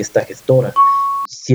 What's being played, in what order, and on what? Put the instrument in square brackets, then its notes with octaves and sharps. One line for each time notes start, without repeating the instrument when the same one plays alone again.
[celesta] C#6